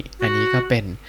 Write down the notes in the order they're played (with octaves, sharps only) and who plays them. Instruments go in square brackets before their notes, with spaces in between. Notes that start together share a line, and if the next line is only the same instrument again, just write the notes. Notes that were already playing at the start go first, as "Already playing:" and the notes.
[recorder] F#4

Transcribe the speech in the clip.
อันนี้ก็เป็น